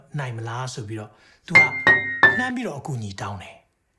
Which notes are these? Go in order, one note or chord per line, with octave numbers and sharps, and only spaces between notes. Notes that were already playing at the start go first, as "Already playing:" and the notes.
C7
A#6
A6